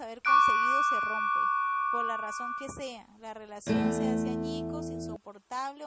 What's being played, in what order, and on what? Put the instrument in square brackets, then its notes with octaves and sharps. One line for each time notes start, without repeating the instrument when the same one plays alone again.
[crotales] C#6 D6 F#6 D7
[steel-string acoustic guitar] E2 A3